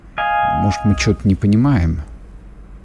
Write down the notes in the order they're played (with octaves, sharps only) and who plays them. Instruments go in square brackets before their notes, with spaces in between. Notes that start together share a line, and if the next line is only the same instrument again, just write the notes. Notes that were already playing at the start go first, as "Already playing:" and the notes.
[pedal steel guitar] D#5 F5 G#5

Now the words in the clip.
Может, мы что-то не понимаем?